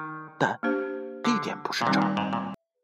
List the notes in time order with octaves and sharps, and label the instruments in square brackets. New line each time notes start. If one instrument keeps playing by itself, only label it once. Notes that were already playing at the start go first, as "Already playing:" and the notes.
Already playing: [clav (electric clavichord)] D#3
[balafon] A#3 D4 G4 C5
[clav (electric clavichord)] D3
A#2
[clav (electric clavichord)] C3 [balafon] D#3 G3 C4 D#4
[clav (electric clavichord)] A#2
G#2
A#2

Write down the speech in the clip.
但地点不是这儿。”